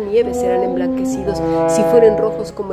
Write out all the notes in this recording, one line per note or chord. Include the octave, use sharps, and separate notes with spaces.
B3
C4
E3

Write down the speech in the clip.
nieve, serán emblanquecidos, si fueren rojos como